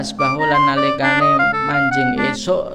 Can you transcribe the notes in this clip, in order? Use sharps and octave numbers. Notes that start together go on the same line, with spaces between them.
D6
A#5
C6
D5
D4
D#5
F5
A4
F5
F#5
D4